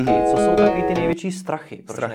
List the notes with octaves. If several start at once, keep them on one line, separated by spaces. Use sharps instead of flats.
G#3 E4 G#4 B4 F#5
G#3
G#3
F#3
B2 G#3 C#4 F#4 B4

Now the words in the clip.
Mm-hmm. Co jsou takový ty největší strachy, proč strachy.